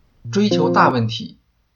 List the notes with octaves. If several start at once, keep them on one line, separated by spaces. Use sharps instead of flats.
A#2
F3 C4 F4 C5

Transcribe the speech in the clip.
追求大问题。